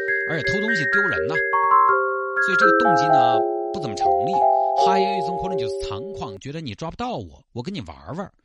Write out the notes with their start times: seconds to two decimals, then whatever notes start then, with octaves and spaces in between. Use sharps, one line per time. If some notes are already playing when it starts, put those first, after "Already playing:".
Already playing: G4 A#4 C#5 G6 A#6
0.08 G#6 C7
0.44 G4 C#5 G#6 C7
0.68 G6 A#6
0.84 A#6
0.92 F6 G#6
1.16 G4 A#4 C#5
1.35 G#6 C7
1.53 A#5 C#6
1.63 C#6
1.71 C6 E6
1.88 G4 C5 C#6 F6
2.36 F6 G#6
2.53 F6
2.61 E4 G#4 C5 E6 G6
2.85 F5 G#5
3.10 E5 G5
3.33 F4 G#4 C#5
4.01 G5
4.05 G4 C5 F5
4.33 G#5
4.42 E5 G5
4.78 G4 A#4 C#5 F5 G#5
5.51 G4 C#5